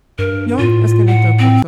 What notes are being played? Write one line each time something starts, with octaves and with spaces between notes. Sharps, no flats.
G2 A#4
A2 F4
F#5
C4